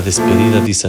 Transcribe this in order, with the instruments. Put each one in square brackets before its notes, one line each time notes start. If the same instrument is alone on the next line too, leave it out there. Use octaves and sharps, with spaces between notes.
[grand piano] A#2 F3 A3